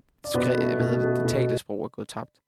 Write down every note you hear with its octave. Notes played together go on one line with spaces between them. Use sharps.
D5
B2 B3 B4
A3
B2
A3
B2